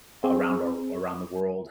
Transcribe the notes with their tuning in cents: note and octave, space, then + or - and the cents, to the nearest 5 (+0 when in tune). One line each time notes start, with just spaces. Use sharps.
C4 +0 G#4 +0